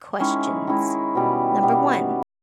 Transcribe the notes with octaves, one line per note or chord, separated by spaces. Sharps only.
D#3 G#3 C#4 E4
D#3 G#3 C#4 E4
B2 G3 B3
B2 G3 B3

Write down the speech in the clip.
questions. Number one,